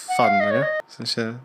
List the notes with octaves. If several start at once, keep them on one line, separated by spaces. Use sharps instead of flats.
F#5
F5
D#5
C#5
D#5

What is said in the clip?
fan, no nie? W sensie...